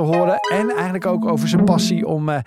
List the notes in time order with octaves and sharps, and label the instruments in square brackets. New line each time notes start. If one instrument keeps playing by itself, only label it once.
[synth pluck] C5 D#5 [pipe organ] G#5
[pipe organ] G#4 [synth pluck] B5 F#6 G6
[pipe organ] A3
[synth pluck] F3 F#3 G#3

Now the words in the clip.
horen. En eigenlijk ook over zijn passie om